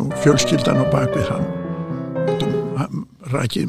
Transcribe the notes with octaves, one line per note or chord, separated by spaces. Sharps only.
C2 D5
D#5
B2 D5
D#5
D5
C2 D#5
D5
G3
D5
F#1 C#5
F2
E3
C3
E2 C5
G#4
C3 G#4
G#4